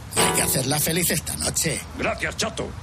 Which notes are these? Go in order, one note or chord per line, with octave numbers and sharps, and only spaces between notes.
E3 F#3 A#3 B3 G#4 F#5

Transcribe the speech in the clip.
Y hay que hacerla feliz esta noche. Gracias, chato.